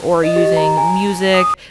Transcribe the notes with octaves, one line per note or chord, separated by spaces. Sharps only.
D#5
G4
A#5
G#5
D#6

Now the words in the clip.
or using music